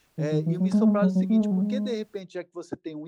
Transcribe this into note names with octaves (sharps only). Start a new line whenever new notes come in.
D#3
D#3
E3
F#3
G#3
A3
G#3
F#3
F#3
A3
G#3
F#3
G#3